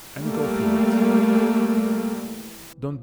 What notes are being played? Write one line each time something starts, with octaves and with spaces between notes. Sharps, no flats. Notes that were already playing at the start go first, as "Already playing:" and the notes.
G3 A3 A#3